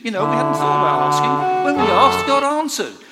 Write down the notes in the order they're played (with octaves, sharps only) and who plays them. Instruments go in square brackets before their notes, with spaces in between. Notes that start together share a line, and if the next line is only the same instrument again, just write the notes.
[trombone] D3 [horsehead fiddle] E4
[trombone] D3 [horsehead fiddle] F#4
[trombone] D3
[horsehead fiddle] F#4
[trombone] F#2 [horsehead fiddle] A4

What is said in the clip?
You know, we hadn't thought about asking. When we asked, God answered.